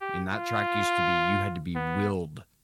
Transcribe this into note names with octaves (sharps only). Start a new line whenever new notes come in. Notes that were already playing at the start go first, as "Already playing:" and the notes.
Already playing: G4
F4
B3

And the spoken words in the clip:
mean, that track used to be you had to be willed